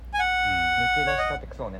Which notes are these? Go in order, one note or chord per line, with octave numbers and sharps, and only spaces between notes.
G#5
F#5
C#5
D#5